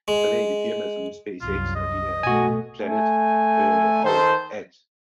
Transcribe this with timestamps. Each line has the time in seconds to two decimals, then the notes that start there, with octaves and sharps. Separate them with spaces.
0.08 G#3
1.41 C2 F#2 F4
1.75 D#5
2.23 B2 A3 F#4 G#5
2.82 A3 G#5
4.04 D#3 A4 C5